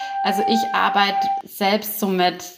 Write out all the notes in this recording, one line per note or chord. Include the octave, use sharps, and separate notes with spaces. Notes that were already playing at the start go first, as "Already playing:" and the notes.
Already playing: G5